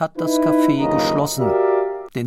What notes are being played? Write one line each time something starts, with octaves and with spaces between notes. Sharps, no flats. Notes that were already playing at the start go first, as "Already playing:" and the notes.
D#4 E4 B4
F#1 D#2 C#3 F4 D#5 A#5
F#4 G4 A#4 D5 E5 F5